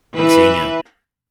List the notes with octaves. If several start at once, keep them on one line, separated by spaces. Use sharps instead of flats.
E3 B4 E5